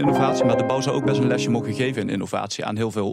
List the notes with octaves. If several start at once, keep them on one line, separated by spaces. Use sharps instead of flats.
C3 G3 C4 F4 G#5
G5
D#5
C5
C5
C#3 G#3 D#4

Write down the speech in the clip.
innovatie. Maar de bouw zou ook best een lesje mogen geven in innovatie aan heel veel